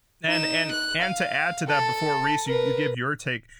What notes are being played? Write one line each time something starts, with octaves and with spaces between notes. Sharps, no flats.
D#4 E7
F#6
F5
A4 A5
A#4 B4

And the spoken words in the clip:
And and and to add to that, before Reese, you, you give your take.